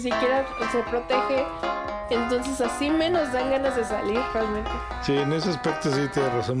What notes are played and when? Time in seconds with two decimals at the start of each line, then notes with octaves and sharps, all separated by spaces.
0.11 A3 C4 E4 G4
0.36 F3
0.61 A3 C4 E4 G4
0.87 E3
1.12 G#3 C#4 F4 G#4
1.38 E3
1.63 G#3 C#4 F4 G#4
1.88 G#3
2.13 B3 D4 F4 G#4
2.38 G#3
2.64 B3 D4 F4 G#4
2.89 D#3
3.14 G3 B3
3.39 D#3
3.65 G3 B3
3.90 C4
4.15 F4 G#4
4.40 C4
4.66 F4 G#4
4.91 B3
5.17 D#4 G4
5.42 B3
5.67 D#4 G4
5.92 G3
6.17 B3 D#4 F#4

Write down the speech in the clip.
siquiera se protege. Entonces así menos dan ganas de salir realmente. Sí, en ese aspecto sí tiene razón